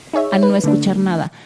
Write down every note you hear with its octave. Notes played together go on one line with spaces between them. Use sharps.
D#4 G#4 C#5 E5
B4
D3 A3 D4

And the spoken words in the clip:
a no escuchar nada.